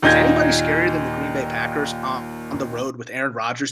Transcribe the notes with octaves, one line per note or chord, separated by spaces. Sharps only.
D#2 A#2 D#4 G6 G#6